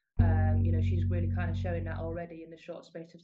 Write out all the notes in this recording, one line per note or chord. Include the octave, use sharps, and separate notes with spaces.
F#1 F#2 A#3